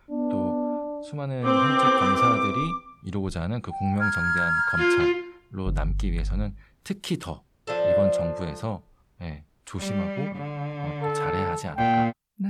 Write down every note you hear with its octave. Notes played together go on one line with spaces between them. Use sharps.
B3 D4
C2 C4 B4 D6
G5
A#5 F6 G#6
F4
G1
F3 D4 A4
G3
D3
A4
A#2 G5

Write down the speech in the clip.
또 수많은 현직 검사들이 이루고자 하는 그 공명정대한 검찰로 남기 위해서는 특히 더 이번 정부에서 예, 조심하고 어, 또 잘해야 하지 않을까 네.